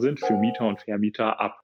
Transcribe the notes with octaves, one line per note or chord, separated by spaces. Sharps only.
A#4 C5 F#5 G#5